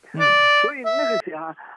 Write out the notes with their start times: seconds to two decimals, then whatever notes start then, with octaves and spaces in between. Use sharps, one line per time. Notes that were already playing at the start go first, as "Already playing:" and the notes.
0.20 D5
0.86 E5